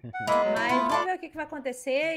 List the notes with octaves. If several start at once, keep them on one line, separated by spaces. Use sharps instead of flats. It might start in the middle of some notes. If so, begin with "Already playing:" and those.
F#5
G#3 A#3 B3 E4 E5
F#3
E4
A3 B3 E4 F4
D4 A4 D5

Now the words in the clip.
Mas vamos ver o que, que vai acontecer.